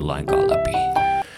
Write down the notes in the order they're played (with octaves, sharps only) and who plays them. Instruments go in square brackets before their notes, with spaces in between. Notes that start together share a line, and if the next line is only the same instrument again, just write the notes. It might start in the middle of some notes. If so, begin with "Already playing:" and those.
Already playing: [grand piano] C2 C3 E3
G4
E5
F#5
G5